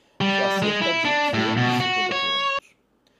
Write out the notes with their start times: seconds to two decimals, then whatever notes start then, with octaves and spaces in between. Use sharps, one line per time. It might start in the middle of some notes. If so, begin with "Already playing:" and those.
0.21 G3
0.62 G#3
0.81 E4
1.05 D4
1.34 A2
1.57 B2
1.80 F#4
2.12 C#5